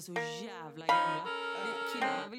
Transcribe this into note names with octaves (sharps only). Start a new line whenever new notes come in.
A#3
F3 C#4 D#4 F5 B5
C#4 A4 A#4
D3 D#3 C4 C#4